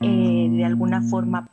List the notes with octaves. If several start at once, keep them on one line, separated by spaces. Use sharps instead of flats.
A#2